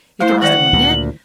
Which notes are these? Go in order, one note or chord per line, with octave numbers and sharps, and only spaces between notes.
A3 E4 C5
D#3 D5 F#5 G5 F#7
D2 A#2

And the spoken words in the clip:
言ってましたもんね。